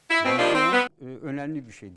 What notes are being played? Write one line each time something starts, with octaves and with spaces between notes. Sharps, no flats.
E4
B2 C4
F3 G3 A#3 D4 D#4 F4
C4
B3